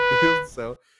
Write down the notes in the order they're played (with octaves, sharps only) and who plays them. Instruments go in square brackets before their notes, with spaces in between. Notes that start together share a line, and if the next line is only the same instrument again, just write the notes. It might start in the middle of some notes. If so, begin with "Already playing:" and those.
Already playing: [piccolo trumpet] B4